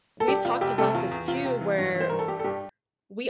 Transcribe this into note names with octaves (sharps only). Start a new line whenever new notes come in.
A4
G3 G4
F1 F4
F1 G4
C3 A3 A4
E2 F4
E2
C3 F4
C3
E3
G2
E3
C5
G2 A#4
A4
G3 G4
A4
G2 G4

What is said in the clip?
we've talked about this too where we